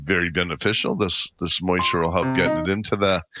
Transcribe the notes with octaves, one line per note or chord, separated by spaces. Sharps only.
C6
C3
D#4